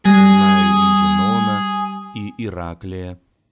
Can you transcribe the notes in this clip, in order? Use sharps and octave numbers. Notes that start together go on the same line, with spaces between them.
G3 G#4